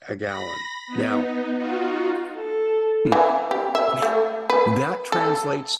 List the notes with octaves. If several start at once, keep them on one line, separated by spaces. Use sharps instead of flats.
B5 A#6
B3 D#4
D#4 F4 F#4
A4
E3
G4
E5
A3
B4
A4